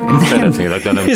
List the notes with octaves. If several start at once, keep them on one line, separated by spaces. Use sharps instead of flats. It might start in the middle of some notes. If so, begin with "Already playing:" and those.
Already playing: A#3
D6
D3 C#6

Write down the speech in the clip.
Nem, Szeretnének, de nem tudnak.